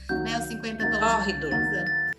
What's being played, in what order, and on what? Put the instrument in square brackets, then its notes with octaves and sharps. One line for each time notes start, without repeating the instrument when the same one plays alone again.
[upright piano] D#3 F#3 A#3 F#4 [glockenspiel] G6
[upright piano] D#3 F#3 A#3 F#4 [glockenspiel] A6
[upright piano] D#3 F#3 A#3 F#4 [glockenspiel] A6
[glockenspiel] A6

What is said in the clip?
né? Os 50 tons Hórrido. de cinza.